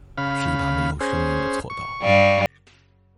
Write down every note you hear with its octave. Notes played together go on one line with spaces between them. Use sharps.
C#3 F5 B5
C#4 G#4 C5
C#6
G2 G3 F5